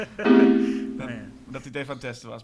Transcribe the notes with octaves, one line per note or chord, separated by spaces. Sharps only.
A3 B3 C4 E4 G4 G#4